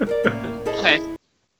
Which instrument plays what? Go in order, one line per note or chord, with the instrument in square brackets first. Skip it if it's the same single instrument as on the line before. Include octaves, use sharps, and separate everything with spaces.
[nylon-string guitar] A#4 C5 D5
A2 A#3 C#4
C#4 E4 G#4 A4 C5 D#5
E4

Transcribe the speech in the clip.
OK，